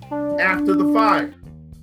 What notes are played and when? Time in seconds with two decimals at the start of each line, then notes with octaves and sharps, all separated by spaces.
0.11 D4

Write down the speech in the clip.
after the fire.